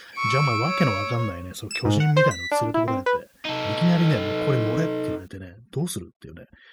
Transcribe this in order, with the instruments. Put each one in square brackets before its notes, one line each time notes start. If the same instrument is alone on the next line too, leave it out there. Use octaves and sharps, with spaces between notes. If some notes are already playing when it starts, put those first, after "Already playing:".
[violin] C#6 [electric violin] E6 D7
[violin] C#5
[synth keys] E7
G#2
F#5
C5
B6
D4
E4
C4
B4
[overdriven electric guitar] D#4 A4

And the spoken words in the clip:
じゃあお前わけのわかんないね、その巨人みたいのを連れてこられて、いきなりね、もうこれ乗れって言われてね、どうするっていうね、